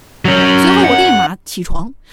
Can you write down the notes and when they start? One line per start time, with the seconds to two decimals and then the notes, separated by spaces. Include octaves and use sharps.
0.25 F#3 C#4
0.84 F#5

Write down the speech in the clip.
随后我立马起床